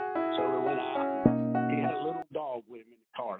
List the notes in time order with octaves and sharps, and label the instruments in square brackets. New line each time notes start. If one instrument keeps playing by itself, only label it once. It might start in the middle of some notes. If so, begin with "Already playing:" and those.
Already playing: [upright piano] F#4 G#4
E4
G#4
F#4
C#4
[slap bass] B2 A#3 C#4 [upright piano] D#4
[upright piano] F#4
F#4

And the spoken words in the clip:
So we went out, and he had a little dog with him in the cart.